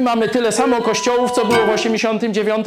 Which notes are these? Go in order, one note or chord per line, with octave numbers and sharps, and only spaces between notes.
G6 G#6
A#4
B5
B4 F#5
A#3 E4 F#4 F#5 G5
F4 F#4 E5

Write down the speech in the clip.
mamy tyle samo kościołów, co było w 89